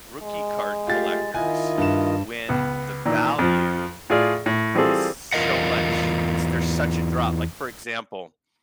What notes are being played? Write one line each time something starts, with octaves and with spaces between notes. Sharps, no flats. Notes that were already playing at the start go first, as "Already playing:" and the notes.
G#3
A3 F4 G4 F5 A6
D#3 E4 F4 D#5 G#5
G2 E7
C#2 B3
A#2 D#3 E3
F2 F3
A2 F4 G#4 D5 F6
A2
E3 G3 C4 F4 G#4 A4
E2 F4 A#4 D#5 F#5